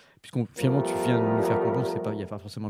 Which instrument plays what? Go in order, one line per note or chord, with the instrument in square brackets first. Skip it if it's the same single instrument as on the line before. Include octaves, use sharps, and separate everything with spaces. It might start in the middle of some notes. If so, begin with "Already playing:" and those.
[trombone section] F3 G3 A3 B3 A#4